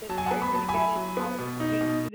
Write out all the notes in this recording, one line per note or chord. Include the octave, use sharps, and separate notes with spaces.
F#3 A5
G#5
F#5 A5
B3
B5
F#3 A5
G#5 B5
E4
F#3
B3
B2
D#4
B2